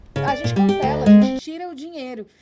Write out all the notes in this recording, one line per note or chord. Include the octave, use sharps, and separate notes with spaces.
C#3
D5
A#2
G3
G4
D2
G#3
C4